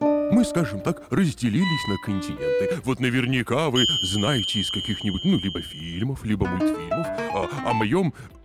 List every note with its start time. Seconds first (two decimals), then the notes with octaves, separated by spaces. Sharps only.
0.01 D4 D#5
1.61 B5
2.06 D4
2.38 B4
3.76 F#7 G7
6.45 B3
6.60 D#4
6.74 A4
6.91 E5
7.04 G2
7.18 A#3
7.30 G#5
7.43 F4
7.57 C4
7.70 A5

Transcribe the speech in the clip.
мы, скажем так, разделились на континенты. Вот наверняка вы знаете из каких-нибудь, ну, либо фильмов, либо мультфильмов о, о моем